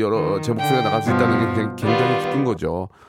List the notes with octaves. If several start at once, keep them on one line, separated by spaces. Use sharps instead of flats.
D#3
D3 G5
G2 B2 F3
D#3 G3 B3 F4